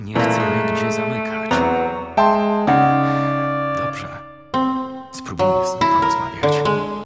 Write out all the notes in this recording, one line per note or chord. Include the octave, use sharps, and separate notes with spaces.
A#2 E3 A3 A#3
G#3
E2 F#3 B3 C4 A#5
G#3 E5 G5 A5 C6
C#3 D#4 D5 D#5 F#5
C4
F#3
E4
A#4
D3
G#3